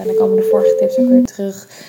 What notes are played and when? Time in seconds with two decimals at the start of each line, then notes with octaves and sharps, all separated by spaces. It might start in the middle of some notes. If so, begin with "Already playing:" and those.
0.05 A4
0.51 C5
0.98 B3